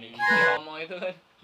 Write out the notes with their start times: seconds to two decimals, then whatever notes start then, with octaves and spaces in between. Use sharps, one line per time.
0.19 G#5
0.22 C6
0.26 A#5
0.29 B4